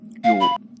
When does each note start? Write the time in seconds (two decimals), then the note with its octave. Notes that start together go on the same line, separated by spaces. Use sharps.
0.24 F5
0.41 B5